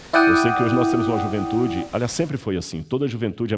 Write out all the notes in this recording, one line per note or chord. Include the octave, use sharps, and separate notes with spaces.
E4 D5 F#5 G5 D#6